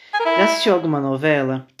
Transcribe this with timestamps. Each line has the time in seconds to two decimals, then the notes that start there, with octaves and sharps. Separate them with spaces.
0.14 G#5
0.20 A#4
0.25 E4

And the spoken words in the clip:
Já assistiu alguma novela?